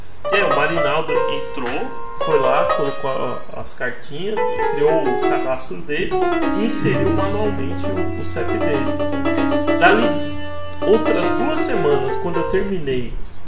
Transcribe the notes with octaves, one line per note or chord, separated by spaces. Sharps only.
D5
D#5
C5 D5
C#5 D#5
D5 E5
B4
A#4 C5
C#5
A#4 C5
C5 D5
C5 D5
C#5 D#5
A4 B4
A4
G#4 A#4
G4 A4
F#4 G#4
E4 F#4
F#4
F4
E4
C#4 D#4
D4
D#4
D4
C#4
C#4
C#4
D4
E4 F#4
F4
E4 F#4
D4 E4
C#4 D#4
D4
D4
C#4
D4 E4
C#4 D#4
D4
D4 E4
D#4 F4
D4
D4
D#4
D4 E4
D#4 F4
D#4 F4
E4 F#4
F4 G4
F#4 G#4
G4 A4
A#4 C5